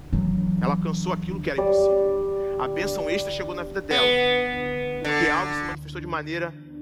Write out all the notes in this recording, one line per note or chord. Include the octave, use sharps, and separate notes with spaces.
E3 F#3
G3 D5
B3
D3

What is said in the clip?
ela alcançou aquilo que era impossível. A bênção extra chegou na vida dela. Porque algo se manifestou de maneira